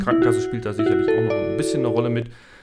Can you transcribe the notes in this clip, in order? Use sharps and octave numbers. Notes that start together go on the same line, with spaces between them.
E4
F#4
E4
F#4
A4
D5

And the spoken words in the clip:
Krankenkasse spielt da sicherlich auch noch ein bisschen eine Rolle mit.